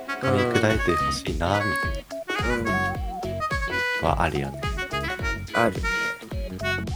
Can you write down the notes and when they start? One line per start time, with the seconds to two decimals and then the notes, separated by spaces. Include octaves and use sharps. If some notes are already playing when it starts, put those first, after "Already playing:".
0.09 C#4
0.24 C#4
0.38 E4
0.54 F#4
0.69 F#4
0.79 C#5
0.89 D#5
1.53 B4
1.60 C#5
2.29 F#4
2.36 G#4
2.43 A#4
2.50 B4
2.65 C#5
3.41 D#5
3.51 C#5
3.61 C#5
3.72 B4
4.63 G#4
4.78 F#4
4.93 G#4
5.04 E4
5.08 F#4
5.23 A#4
5.54 B4
5.84 A#4
6.64 F#4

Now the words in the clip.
噛み砕いてほしいな、みたいうん、な。はあるよね。あるね。